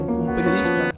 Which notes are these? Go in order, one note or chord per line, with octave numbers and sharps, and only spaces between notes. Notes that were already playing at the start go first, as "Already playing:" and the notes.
Already playing: F3 C#4 F#4
A#3
B3 F#4
C#4
F3